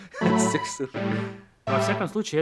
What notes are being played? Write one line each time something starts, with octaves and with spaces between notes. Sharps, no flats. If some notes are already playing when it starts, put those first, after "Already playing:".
A2 F#3 A3 B5
A2 G3
A2 G3 E5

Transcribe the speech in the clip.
с тех ссылок. Во всяком случае,